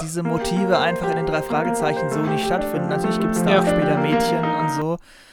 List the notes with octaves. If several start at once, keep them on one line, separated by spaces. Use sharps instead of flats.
A#3
G4
A#3
C5
C5
G4
G4
C5
A#3
A#3
G4
C5
A3
G4
G4
D4
F3
G4
A3
A3
F3
G4
D4
G4
A#3
A#3
A#3
D#4
D#4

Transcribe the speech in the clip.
diese Motive einfach in den drei Fragezeichen so nicht stattfinden. Natürlich gibt es da Ja. auch später Mädchen und so